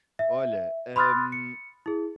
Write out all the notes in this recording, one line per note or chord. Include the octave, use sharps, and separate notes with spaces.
E5
B5 C6 D#6 F6 F#6 A6
C#7
E4 G#4